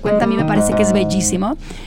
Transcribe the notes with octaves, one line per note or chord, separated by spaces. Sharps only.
G#3
G3
D#3
G#2
G#2